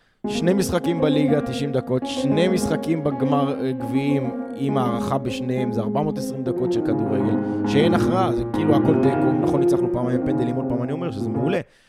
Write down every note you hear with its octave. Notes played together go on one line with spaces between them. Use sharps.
G#3
A#3
C4
C#4
C4
C4
A#3
C#4
C4
G#3
A#3
C#4
C#4
C4
C#4
C#4
C4
A#3
G#3
C#4
C4
G#3
C4
F3
F#3
F3
D#3
C#3
C3
G#2
G#2
G#2
A#2
A#2
G#2
A#2
C3
C3
C#3
D#3
F3
F3
F#3
A#3
C4
D#3
C#3
C3
A#2
C#3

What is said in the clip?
שני משחקים בליגה, 90 דקות, שני משחקים בגמר אה, גביעים עם הערכה בשניהם, זה 420 דקות של כדורגל, שאין הכרעה, זה כאילו הכל תיקו, נכון ניצחנו פעמיים פנדלים, עוד פעם אני אומר שזה מעולה,